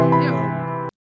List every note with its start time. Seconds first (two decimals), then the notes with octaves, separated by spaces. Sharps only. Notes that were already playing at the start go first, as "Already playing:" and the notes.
Already playing: C3 E3 C6
0.12 B5